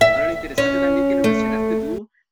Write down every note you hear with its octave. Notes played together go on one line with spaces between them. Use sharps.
E5
C#4
A3